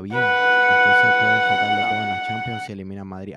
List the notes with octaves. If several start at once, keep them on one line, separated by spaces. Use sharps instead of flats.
B4 F#5